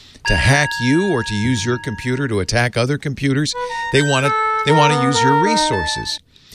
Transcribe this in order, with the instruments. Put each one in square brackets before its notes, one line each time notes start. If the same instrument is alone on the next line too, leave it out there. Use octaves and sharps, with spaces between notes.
[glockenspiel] A#5 G#6 F7
[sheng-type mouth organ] B4
A#5
G6
A4
A#4
B3
A#4
D#4
A5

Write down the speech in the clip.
to hack you or to use your computer to attack other computers. They want to they want to use your resources.